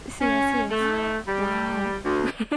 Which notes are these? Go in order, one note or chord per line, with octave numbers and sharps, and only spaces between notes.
C#4
A3
G3
D2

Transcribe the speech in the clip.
Sí, así es. ¡Wow!